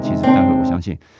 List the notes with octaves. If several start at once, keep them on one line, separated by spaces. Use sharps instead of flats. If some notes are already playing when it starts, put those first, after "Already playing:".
Already playing: C3 D#3 G#3
C4 D4